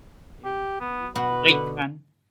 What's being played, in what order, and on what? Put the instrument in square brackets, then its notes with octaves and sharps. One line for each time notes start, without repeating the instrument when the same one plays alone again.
[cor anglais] G4
B3
[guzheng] B2 F#4 [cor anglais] B4
[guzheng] D3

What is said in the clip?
כן, שהוא ריקן,